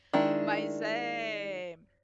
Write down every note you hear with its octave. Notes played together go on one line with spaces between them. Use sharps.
D#3 G#3 D4 E4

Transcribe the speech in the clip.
Mas é